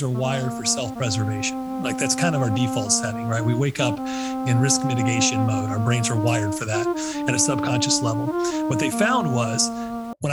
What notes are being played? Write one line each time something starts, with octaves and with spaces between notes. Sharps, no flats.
A3
A#3
A#3
A#3
C4
A#3
C4
C4
A#3
A#3
D#4
D4
C4
A#3
D#4
F4
F4
D#4
D4
D4
D#4
F4
D#4
D#4
A#3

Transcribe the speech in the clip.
are wired for self preservation. Like that's kind of our default setting, right? We wake up in risk mitigation mode. Our brains are wired for that at a subconscious level. What they found was when